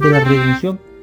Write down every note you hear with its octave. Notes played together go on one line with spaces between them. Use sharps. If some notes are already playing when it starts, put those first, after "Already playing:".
G4
A4
C4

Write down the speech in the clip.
de la redención